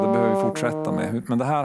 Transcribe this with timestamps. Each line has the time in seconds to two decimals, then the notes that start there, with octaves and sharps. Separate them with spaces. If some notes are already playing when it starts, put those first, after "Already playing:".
Already playing: G3
0.54 D#3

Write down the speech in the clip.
Det behöver vi fortsätta med. Men det här